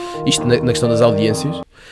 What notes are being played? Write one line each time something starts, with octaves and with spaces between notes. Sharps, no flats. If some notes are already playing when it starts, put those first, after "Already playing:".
Already playing: F4
D#3
D#2
D#3
D#3 D5
D#3
F2